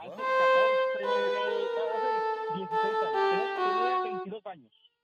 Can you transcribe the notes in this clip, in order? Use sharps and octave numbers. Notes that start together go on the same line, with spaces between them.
C5
B4
A#4
A4
A4
G4
F#4